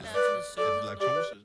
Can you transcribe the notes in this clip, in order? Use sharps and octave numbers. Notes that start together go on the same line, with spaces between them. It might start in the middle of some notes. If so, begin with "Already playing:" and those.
B4 D5
A4 D5
G4 D5
B4